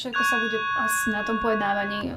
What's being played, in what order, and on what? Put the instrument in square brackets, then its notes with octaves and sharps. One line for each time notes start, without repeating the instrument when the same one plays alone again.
[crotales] C#6 F#6 G#6 F7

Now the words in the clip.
všetko sa bude asi na tom pojednávaní